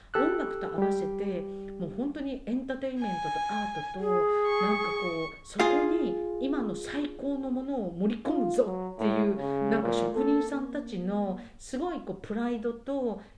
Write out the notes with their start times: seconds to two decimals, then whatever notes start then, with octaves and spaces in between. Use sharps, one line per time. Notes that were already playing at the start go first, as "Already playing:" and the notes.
0.14 G4 A4 E6 F#6
0.78 G3 G4
2.99 G#5
3.99 G#4
4.46 C#6
5.60 F4 G#4 F5
8.25 F4
8.66 F#3
8.99 A2
9.36 C#3
9.83 A#2
10.15 A4